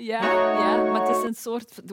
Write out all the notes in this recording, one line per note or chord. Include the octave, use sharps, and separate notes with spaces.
A3 D#4 F#4 C#5 C#6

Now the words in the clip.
Ja, ja, maar het is een soort...